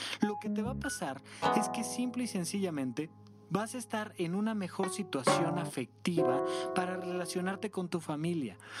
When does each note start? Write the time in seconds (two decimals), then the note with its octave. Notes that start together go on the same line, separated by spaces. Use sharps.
0.22 G#5
0.46 G#3
0.66 C#2
0.84 F#6
1.42 E3 F#3 G#3 B3
4.83 F#4
5.27 G2 D3 G3 F4 G4 C#5
6.17 E4 F#4 C5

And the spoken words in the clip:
lo que te va a pasar es que simple y sencillamente vas a estar en una mejor situación afectiva para relacionarte con tu familia.